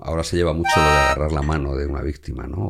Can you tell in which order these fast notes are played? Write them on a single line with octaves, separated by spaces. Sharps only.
G5 A#5 D#5 E6